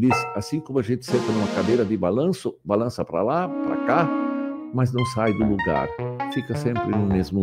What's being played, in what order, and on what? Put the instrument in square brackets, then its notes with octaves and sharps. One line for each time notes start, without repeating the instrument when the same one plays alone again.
[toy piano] A#4 F#5 A#5
[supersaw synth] F3 G#3 A#3
[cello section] B3 D#4 [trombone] C#4
[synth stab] C6
C#6
C#2
A#5
A#4
B2
C#4
A6
D3
F4
A2
D2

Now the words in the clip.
diz: assim como a gente senta numa cadeira de balanço, balança para lá, para cá, mas não sai do lugar, fica sempre no mesmo